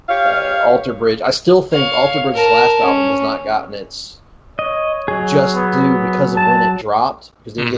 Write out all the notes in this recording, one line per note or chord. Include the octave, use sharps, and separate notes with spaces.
G4 C#5 F5
C#5 F5
A#4 A5
C#4
C#5 D#5
F#3 G#4
B3
A5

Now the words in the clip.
uh, Alter Bridge, I still think Alter Bridge's last album has not gotten its just due because of when it dropped because they didn't Mhm.